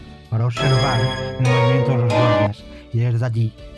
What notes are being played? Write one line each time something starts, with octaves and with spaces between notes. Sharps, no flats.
G1 C3 E5 G#6
B3 A#4 C#5
A#2
G#3 D4 D#4